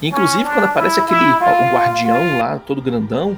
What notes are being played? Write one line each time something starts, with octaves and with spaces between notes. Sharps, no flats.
C#4
D4
E4
E4
F4
F4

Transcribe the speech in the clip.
Inclusive, quando aparece aquele o guardião lá, todo grandão.